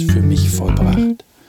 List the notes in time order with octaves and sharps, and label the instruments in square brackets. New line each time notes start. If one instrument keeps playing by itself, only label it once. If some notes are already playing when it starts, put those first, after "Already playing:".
Already playing: [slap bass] E3
F#2
D3
F#2
F#2
G1
G2 F#3
A#3